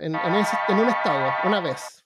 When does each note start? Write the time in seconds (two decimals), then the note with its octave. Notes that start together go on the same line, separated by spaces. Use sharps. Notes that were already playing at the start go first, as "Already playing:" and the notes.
0.14 D#5 F5 G5 A5 B5 C#6